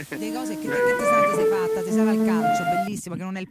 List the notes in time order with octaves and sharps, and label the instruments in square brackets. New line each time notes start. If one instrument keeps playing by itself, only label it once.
[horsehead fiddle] D#4
B4
D5
A4
A3
F5